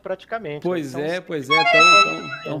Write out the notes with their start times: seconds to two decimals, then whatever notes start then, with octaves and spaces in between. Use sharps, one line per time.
1.51 C#6
1.58 G#5
1.65 F5
1.72 E5
1.79 E6